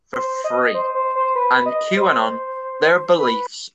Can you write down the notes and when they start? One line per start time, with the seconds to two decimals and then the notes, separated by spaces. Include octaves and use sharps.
0.14 C5
0.44 D#5
0.74 C5
0.95 C5
1.15 C5
1.35 B4
1.66 D#5
1.97 C5
3.19 B4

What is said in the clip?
for free. And QAnon, their beliefs